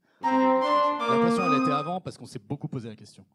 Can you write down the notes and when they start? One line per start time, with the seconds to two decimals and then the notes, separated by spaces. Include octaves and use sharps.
0.24 C4 A#5
0.62 D4 C6
1.00 A#3 D6
1.38 C4 D#6